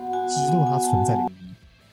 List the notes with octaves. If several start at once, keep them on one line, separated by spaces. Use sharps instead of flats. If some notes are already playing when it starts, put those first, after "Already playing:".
Already playing: B3 F#4 F#5
F#4 G#5
F#5
B3 G#5
G#5
F#4 A5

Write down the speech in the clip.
其实都有它存在的意义。